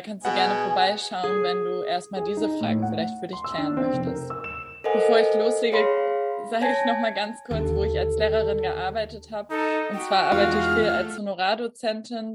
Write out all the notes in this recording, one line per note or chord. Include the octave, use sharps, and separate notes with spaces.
B2 G#4 F#5
G#4
G#4
D#4
A2
F#5
C6
E6
D4
C4
F1
A#4
E6
E7
A4 A#4 C5 D#5 F#5 G#5
G#4 C#5 F5 B5 C6
C#5 G#5 A5 G#6 A#6
D#2 D3 A4
D#4 A4
F#4 G5
E2 G#3 F4 F6
A3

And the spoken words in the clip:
kannst du gerne vorbeischauen, wenn du erstmal diese Frage vielleicht für dich klären möchtest. Bevor ich loslege, sage ich noch mal ganz kurz, wo ich als Lehrerin gearbeitet habe. Und zwar arbeite ich viel als Honorardozentin